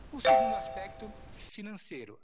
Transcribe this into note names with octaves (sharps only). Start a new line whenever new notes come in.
C5 E5 G5